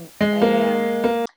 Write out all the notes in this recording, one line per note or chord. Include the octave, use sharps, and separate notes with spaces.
G#3
A#3
A#3